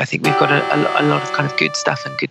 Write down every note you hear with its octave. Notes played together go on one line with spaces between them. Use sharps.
F#3 E4 G4 D5 F#5 G5